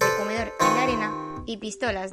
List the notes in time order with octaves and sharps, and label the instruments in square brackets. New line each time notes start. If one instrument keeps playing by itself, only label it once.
[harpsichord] A4 B4 C5 D5
D#3 C4 F4 B4 G#5 C#6